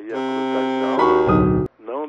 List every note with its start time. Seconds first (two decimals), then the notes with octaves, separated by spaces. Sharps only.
0.13 C3
0.97 D#2 F#4 B5 C#6
1.26 D1 B1 D#6